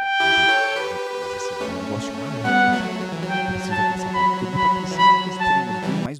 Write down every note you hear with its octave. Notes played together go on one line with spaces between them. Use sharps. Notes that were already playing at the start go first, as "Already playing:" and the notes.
Already playing: G5
E4 G4
A4 C#5
G4 B4
A3 C#4
G3 B3 F#5
F#3 A3
F#3
E3
F#3
G5
A5
B5
B5
E3
F#3 B5
A5
E3 G3